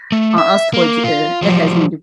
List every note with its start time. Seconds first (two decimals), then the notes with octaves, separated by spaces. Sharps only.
0.12 A3
0.38 E5
0.74 A#3
1.04 F4
1.42 F3 G3